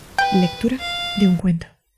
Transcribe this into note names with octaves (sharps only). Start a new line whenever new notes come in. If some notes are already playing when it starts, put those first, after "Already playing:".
B4 G5
F5